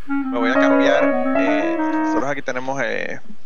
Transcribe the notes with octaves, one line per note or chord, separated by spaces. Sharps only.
C#4
C4
C4
C#4 C#5 D#5
B4 C#5
C5 D5
E5
C#4 C#5 D#5
B3
C4
C#4 E5
D4 D#5 F5
E4
D#4
D#4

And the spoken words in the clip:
me voy a cambiar. eh, nosotros aquí tenemos eh,